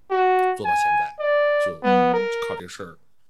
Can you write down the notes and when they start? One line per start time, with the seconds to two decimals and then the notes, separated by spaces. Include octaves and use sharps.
0.11 F#4
0.65 G#5
1.20 D5
1.84 B3
2.14 A#4